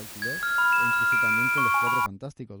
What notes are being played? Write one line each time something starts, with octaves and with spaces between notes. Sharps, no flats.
G#6
F6
B5
E7
F6
D7
D7
C#6
G#5
B5